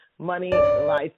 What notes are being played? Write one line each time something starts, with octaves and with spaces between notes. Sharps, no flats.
D5